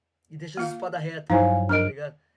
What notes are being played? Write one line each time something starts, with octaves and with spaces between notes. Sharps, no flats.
A#3 F4 F5
G2 F3 F#3 D#4 E4 C5 F5 G#5
D4 A#4 D#5 F6 D7